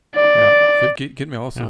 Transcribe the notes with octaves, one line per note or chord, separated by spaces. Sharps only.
D5